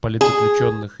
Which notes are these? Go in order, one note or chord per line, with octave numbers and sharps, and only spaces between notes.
G#4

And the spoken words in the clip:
политзаключенных